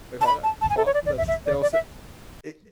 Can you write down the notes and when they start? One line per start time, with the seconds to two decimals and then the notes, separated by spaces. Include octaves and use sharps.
0.21 A5
0.27 B5
0.44 A5
0.61 A5
0.70 G#5
0.77 A4
0.86 C#5
0.94 D5
1.06 D5
1.18 E5
1.28 E5
1.46 D5
1.62 D5
1.73 E5